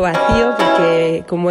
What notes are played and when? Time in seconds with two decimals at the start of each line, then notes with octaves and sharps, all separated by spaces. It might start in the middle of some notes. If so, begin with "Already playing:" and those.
Already playing: F#4
0.14 B2 G3 C#4
0.59 B2 G3 C#4 E4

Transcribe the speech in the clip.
vacío porque, como